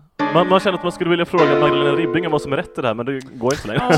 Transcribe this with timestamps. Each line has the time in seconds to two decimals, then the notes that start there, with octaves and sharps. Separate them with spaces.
0.19 G#3 D4 C#5
1.38 B3 F4 A4 B4 D#5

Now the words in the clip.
Man, man känner att man skulle vilja fråga Magdalena Ribbing vad som är rätt i det här, men det går inte längre.